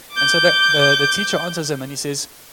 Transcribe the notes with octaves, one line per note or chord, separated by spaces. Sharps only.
D6 G6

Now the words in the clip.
And so the, the, the teacher answers him and he says,